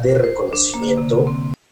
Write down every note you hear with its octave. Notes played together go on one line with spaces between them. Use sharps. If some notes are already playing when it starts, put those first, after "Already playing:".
A#4
C5
D4
A#3
D3
C3
D3
C4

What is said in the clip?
de reconocimiento,